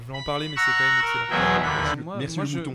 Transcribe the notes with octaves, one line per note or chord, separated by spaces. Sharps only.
B5
F#5 A#5 C#6 E6
A#4
E2 B2 F#3 G#4 E5 G5
D#2 D3 B5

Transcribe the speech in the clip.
Je vais en parler, mais c'est quand même excellent. Ah d'accord. Merci Bah, le- moi, merci moi, le je, mouton.